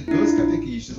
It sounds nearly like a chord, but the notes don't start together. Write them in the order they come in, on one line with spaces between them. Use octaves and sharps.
E4 D4 F4